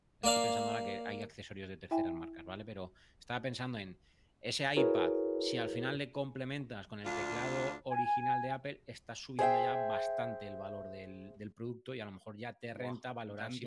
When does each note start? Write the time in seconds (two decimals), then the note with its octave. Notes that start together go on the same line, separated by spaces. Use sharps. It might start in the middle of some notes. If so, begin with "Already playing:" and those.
0.24 A#3 D5 F5
1.91 E4 E5 G5 G#5
4.77 E4 F#4 G#4 A#4 B4 C#5
7.04 D2 D4 F4
7.91 G#5
9.39 G#4 C5 E5 G5